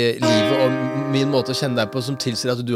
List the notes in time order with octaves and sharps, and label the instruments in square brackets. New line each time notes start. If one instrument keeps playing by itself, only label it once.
[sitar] C3 D#4